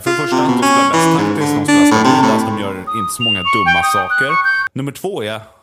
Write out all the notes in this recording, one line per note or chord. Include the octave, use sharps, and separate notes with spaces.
F4
C3
B2
C#4
E3
G#2
D3
D4
A2
C3
A2
D#6
F7
C#6
G5
D#6
F#6
C#6
G6